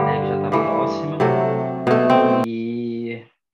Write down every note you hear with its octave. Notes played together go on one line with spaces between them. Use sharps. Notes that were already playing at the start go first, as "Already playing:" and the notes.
Already playing: G2 D3 G3
G2 E3 A3
C3 F#3 A3
B2 A3
C4